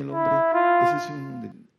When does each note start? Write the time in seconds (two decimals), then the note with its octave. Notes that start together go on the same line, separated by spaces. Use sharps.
0.12 E4
0.53 F4